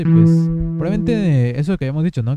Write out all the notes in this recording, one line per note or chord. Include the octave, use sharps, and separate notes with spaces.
E3